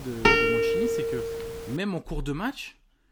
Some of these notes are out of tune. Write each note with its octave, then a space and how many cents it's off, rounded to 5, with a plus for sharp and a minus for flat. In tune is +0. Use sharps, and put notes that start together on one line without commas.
A#4 -25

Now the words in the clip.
de, de Mancini, c'est que même en cours de match